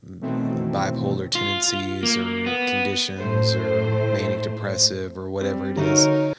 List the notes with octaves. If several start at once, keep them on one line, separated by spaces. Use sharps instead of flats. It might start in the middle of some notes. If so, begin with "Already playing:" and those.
B2 D#3 E3 F#3 A3 C4
F4
A#3
B3
A2 A3 C5
G3 C4
D3 D#4 F#4 A#4 C#5 E5 A#5